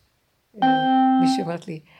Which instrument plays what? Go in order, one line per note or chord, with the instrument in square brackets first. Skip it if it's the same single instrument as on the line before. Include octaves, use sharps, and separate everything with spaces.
[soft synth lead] C4 [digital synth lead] G5